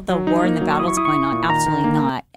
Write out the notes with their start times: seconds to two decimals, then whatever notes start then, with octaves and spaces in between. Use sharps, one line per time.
0.09 F#3
0.27 D#4
0.44 A#3
0.61 F#3
0.70 C#6
0.80 E4 D#6
0.88 C#6
0.97 E4 D#6
1.05 C#6
1.14 E4
1.32 A#2
1.49 D#3 A#5
1.66 D#3
1.84 A#3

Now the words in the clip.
the war and the battles going on, absolutely not,